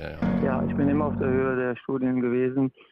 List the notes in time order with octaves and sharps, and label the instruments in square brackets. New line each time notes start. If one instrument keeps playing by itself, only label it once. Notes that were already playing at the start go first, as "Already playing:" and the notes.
[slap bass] G1 F#3 A#3